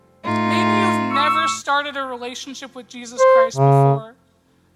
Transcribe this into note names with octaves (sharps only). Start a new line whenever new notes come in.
A2 D#4 F4
C#6 E6
C5
C#3